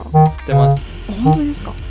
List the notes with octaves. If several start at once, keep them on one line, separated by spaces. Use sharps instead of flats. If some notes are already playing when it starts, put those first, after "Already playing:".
D#3
C#3
D#3